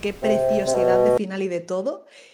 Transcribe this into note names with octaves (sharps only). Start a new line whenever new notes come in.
C3
C3
B2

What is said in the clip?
qué preciosidad de final y de todo,